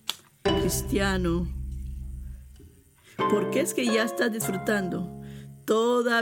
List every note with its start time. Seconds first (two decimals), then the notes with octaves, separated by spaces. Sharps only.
0.46 E1 C2 G3 E4
3.19 C2 D#4 G4 A4 C6
3.87 F4 C#5
4.41 C#2 F5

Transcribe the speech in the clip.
Cristiano, ¿Por qué es que ya estás disfrutando toda